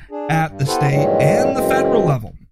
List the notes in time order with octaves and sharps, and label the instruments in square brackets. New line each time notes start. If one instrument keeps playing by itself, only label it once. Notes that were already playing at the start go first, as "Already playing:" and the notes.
[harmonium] D4 G#4
G2
B3 E4 G4 A4 B4 C5
G2 A#2 D#3 E3 F#3 G#3
F#2 C#3 E3 G#3 C4